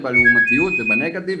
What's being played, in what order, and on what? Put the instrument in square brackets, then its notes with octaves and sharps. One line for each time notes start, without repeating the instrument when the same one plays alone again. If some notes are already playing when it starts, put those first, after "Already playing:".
[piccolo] C#7
G#6
G#6
D#7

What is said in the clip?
בלעומתיות ובנגטיב